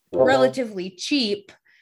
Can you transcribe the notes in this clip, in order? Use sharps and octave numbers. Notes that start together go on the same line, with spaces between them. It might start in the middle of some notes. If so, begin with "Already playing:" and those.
F2
C3
G#2
C3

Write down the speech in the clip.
relatively cheap,